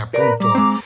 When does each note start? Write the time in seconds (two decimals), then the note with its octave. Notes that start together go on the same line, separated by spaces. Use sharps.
0.14 A#4 B4 D5 A#5
0.40 G3 A#5 D6
0.55 G#3 C4